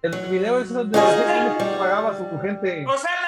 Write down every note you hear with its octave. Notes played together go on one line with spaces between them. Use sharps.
F#3
D#4 F4 F#4 G#4 C5 D#5
G3